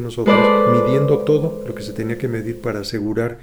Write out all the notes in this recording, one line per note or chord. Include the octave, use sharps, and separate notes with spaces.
G#3 A4 B4 C5 D5